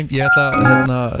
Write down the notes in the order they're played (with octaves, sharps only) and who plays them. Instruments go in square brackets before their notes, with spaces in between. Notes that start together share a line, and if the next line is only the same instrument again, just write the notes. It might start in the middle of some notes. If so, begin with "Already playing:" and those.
[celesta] F#5 F6
[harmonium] G#2 [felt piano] C#4 D#6 C#7
[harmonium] C3 C4 [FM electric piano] G#5 F6 G#6